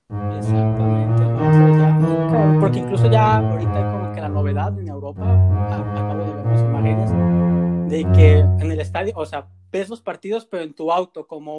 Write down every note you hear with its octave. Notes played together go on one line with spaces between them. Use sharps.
G#2
A2
A2
A#2
D#3
E3
D#3
B2
A#2
A2
G#2
G2
F#2
G#2
G#2
A#2
A2
F2
F#2